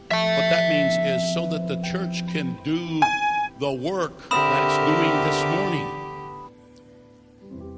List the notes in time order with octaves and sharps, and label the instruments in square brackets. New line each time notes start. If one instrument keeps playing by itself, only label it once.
[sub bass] F3 [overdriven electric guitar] E5 A5
[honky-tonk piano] G#5
[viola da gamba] D3 G4 [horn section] C4 A#4 E5 [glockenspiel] B5 D#6 E7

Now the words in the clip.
What that means is so that the church can do the work that it's doing this morning.